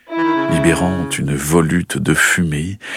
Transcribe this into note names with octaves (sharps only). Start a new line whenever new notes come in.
E4
E3
D#3
C#3
C#3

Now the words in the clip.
libérant une volute de fumée